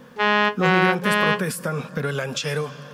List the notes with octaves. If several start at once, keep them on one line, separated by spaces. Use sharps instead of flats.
G#3
F#3
G#3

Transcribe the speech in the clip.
Los migrantes protestan, pero el lanchero